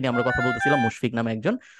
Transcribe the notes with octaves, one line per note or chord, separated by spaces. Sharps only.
F5
F#5 A6
F5
G5 G6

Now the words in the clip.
নিয়ে আমরা কথা বলতেছিলাম মুশফিক নামে একজন।